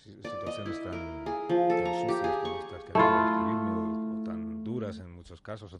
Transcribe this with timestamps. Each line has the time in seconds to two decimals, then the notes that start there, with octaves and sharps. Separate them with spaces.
0.25 D5
0.46 D#5
0.66 E4
0.93 A#4
1.26 G#4
1.49 F3
1.70 A4
1.85 A#5
2.08 G4
2.24 G#4
2.45 C#6
2.95 A3 E4 F4